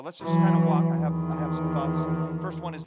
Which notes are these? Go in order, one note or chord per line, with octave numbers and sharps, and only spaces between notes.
E3 F#3
E2 D#3